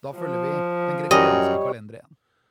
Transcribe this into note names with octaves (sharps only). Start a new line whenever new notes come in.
F3
F#2 G3 C#5 D#5 G#5